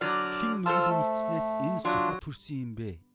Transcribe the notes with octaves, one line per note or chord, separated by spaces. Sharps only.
D3 F#3 D5 F6
F4 A4 C5 A5 E6 F6
A3
F#3 D4 F4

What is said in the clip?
хэн нүгэл үйлдснээс энэ сохор төрсөн юм бэ?